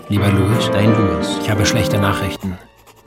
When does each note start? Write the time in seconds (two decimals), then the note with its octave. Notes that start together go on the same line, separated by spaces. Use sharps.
0.16 A#2 G3 A#3 D#4
0.51 A2 F3 C4
0.86 G3 A#3 D#4 A#4 D5
1.20 A#3 D4 G4
1.55 D#3 G3 C4 G4 C5
1.89 A#3 D4 G4 D5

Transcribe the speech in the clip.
Lieber Louis, Dein Louis. ich habe schlechte Nachrichten.